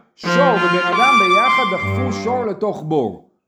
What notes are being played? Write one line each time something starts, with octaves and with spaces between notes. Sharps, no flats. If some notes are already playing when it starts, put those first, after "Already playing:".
F3
F4
D6
C6
G2